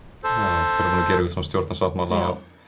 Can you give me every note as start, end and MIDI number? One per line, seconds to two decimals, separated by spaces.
0.24 1.17 69
0.24 1.17 72